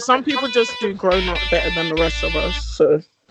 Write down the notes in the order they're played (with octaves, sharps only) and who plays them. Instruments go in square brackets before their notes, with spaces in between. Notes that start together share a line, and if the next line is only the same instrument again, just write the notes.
[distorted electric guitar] B4
[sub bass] G#1 [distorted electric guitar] E4 A#4
[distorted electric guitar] D4
[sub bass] A1 [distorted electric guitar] D4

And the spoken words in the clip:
Some people just do grown up better than the rest of us. So